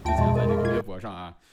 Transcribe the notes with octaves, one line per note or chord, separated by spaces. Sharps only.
D#2 F4 E5 G5 A5 D7
F2 B2 G#3 D#5 C6
A#4 D#5 B5
F#4 G#4 A#4 F5
F4 G#6